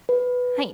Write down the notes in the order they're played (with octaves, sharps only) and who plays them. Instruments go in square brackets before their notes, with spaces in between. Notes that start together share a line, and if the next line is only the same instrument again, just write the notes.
[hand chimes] B4